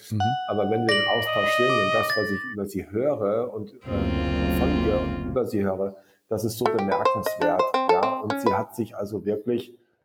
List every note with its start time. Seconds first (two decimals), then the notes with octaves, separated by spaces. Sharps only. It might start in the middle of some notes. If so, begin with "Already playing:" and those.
0.20 F#5
0.89 D5 A#6 F#7
1.28 D#5
1.70 D6
2.10 A6
3.87 F#1 D2 A#3 C4 F4
6.66 A3
6.79 G4
6.92 B4
7.05 C5
7.26 D#5
7.41 D4
7.59 C5
7.74 C4
7.89 A4
8.03 C4
8.30 C#4
8.46 B4